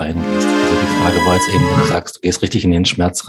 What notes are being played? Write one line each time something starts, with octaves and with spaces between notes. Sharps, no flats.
G#3 D4 F4 C5
B5 G#6
G#4 A4 C#5